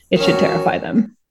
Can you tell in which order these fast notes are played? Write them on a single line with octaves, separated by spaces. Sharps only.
D#3 C#4 F#4